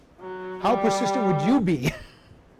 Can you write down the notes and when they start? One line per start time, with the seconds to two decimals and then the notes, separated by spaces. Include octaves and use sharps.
0.21 F#3
0.63 G3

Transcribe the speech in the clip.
How persistent would you be?